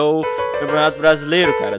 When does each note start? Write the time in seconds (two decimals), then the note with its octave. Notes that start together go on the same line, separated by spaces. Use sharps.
0.23 A4 B4
0.38 B4 C#5
0.54 C5 D5
0.68 A#4 C5
1.44 A4 B4